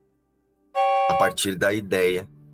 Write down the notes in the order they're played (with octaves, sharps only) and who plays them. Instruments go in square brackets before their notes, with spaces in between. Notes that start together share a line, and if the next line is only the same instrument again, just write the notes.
[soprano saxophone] C#5 [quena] G5